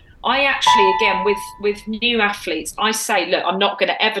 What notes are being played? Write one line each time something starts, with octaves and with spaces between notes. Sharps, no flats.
A5 B5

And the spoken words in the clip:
I actually, again, with with new athletes, I say, look, I'm not going to ever